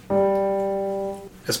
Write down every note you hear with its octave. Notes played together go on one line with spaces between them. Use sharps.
G3